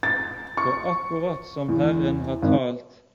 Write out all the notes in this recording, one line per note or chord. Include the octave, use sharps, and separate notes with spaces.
A6
C#6
E2
G#1